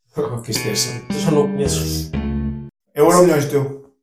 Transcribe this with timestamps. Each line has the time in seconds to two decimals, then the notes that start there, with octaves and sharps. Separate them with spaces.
0.55 B2
1.10 G3
1.65 D#2
2.13 C#2 F#3 A3